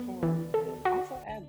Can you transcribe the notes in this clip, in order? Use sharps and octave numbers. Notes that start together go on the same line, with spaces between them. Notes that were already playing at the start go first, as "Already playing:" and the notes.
Already playing: B3
E3
A4
F#4